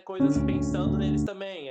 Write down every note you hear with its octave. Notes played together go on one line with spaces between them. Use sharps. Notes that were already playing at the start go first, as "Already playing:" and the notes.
D3 C#4
D2
D2
D3
D2
D3